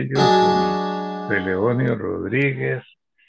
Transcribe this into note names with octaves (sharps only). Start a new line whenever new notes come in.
F#3 G#3 D4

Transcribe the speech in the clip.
ellos don Leonio Rodríguez,